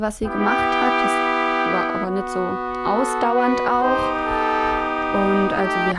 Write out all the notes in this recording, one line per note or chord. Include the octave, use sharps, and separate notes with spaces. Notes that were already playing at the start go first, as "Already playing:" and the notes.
B3 E4 G4 G5
G5
B3 F#4
A4
B4
B3 D#4 G4 C5
A4
A3 D#4 G4